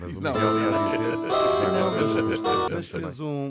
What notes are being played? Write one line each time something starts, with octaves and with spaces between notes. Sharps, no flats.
A2 C4 A4 A5
D4 E4
F#4 G4 C5 D#5 E5 G#5
C4
A2
F#4 A#4 D5 F#5 G#5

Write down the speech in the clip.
Mas o Miguel não, mas ia dizer, já não, agora mas, contextualizando Mas fez um,